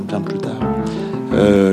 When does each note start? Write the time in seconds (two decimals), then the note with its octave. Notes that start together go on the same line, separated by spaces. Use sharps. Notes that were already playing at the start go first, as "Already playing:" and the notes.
Already playing: A#3
0.08 E3
0.26 G3
0.43 C3
0.61 C#2 A3 A4
0.79 E3
0.96 G3
1.13 C3
1.31 D2